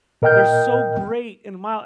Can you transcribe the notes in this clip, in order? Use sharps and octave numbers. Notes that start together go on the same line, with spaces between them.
A#2 A#4 D#5 G5 F6 G6